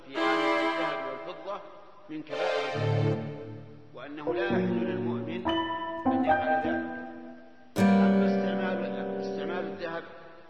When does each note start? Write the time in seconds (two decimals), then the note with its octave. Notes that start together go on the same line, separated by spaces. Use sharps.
0.16 E4 G#4 D5 G5 C6
2.27 A4 C5 D5 D#5 F5 G5
2.70 A2 D3 A4
4.27 F4 B4
4.50 A#2 F#3
5.45 E4 B5 A6 F#7
6.05 B3 C4 E4 F#5 G5
6.27 D#5 G5 G6
6.64 B3 E4
7.76 F#2 C3 G3 A#3 B3